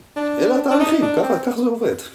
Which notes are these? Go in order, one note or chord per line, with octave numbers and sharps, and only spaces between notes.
D4
D4
D#4
D4
C4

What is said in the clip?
אלה התהליכים, ככה, ככה זה עובד.